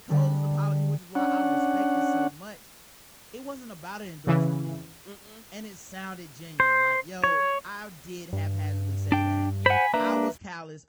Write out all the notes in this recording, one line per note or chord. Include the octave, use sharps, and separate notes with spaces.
D3 G3 G#3 D4
C#4 D4 F#5
C#3 E3
C5
C#5
G2
D4 G5
C5 F#5 G#5 B5
A#3 D4 B4 E5 A#5